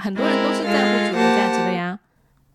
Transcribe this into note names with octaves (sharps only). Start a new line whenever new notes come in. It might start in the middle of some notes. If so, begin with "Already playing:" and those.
G#3 C4 E4 A#4
G#3 F4 A4 F5
A#3 G4 C5 F#5 A5